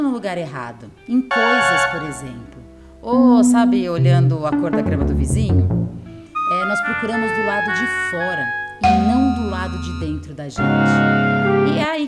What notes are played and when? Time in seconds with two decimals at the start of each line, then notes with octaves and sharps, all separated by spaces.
1.31 C#5 F5 F#5 G#5 A5 C#6
3.13 B3
3.98 C3
4.52 D4
4.73 A3
4.86 F#2
5.01 D2
5.29 F1
5.49 F#2
5.70 A#1
6.35 D#6
6.61 F5
6.84 D4
7.13 A4
7.51 G#5
7.68 F#4
8.20 G#5
8.84 E2 A3 F#5
10.58 G#2 C#3 G#3 D#4 F#4 F5
11.44 G4